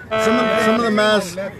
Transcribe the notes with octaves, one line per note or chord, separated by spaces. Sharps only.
A3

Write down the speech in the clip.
some of some of the masks